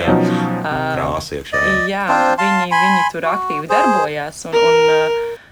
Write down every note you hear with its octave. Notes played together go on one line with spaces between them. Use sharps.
B2 F3 F#3 C#4 D#4 F#4
C3
D5 D#5
C4 D4 F4 C5
F5 A5 C6
G#5 B5 C6
F#4
G#4 C5
A#4